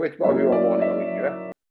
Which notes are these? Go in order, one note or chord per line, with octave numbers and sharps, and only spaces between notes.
F#3 A#3 C#4 E4 E5
D5
E5